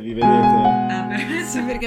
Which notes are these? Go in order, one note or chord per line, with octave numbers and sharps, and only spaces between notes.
B2 G#3 G#5
G#5
F#5